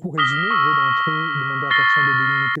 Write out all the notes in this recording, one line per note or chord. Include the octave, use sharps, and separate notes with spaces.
D6 D#6 F6 A#6 B6 G7
C#6 E6
C#6 F6 A6 A#6 C7 G7